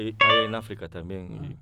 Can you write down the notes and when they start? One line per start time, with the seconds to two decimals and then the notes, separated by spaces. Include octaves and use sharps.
0.21 C#5
0.30 D5